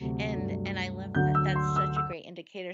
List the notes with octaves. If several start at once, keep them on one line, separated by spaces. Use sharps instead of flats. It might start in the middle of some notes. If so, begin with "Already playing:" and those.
Already playing: D2 C3 F#3 A3
G2 F#3 A3
D2 D3 F#3 G6
E6
C6
E6
E6